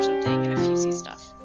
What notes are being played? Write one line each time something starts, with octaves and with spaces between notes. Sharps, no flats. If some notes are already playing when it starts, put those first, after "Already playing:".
Already playing: C#4 G4
C3
F3